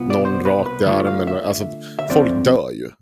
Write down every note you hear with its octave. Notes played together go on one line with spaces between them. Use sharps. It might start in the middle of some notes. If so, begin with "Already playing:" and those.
Already playing: C2 B2 B3 F4
D5
C5
B4
B4
D3 A3 D4 F4 C5
F5
E5
E5
F2 D3 F3 C4 D5